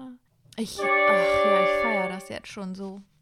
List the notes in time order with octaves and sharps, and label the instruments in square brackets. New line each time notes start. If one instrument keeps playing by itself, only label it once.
[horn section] D4 G4 C#5 D5